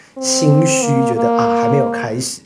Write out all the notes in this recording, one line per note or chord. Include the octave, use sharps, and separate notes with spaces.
C4
A#3
A#3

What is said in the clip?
心虚，觉得啊还没有开始。